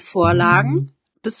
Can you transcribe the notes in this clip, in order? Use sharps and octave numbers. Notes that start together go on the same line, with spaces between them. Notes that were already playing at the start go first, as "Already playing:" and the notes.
G2
C3
A3
C#3